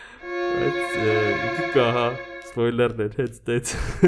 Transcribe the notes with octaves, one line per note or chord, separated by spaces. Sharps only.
F4 C#5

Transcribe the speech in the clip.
Բայց ինքը կա, հա, սպոյլերներ հետ դեց